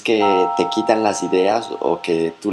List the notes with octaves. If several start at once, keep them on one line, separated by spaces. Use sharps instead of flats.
F5 G5 A#5 E6